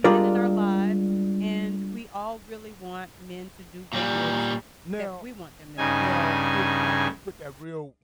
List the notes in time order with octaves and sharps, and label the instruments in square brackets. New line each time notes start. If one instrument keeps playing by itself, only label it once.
[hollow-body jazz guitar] G3 G#3 D4 F4 A#4 D5
[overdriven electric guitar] A#2 G3
[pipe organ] G2 C#3 D#4 G#5